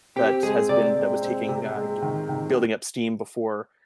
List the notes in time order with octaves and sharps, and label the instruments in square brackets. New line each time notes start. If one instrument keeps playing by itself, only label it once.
[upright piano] C4 [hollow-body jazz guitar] G4
[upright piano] G#3 [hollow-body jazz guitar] G#4
[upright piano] C3 [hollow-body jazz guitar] D5
[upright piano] G#3
C4
C3
G#3
D#3
D#3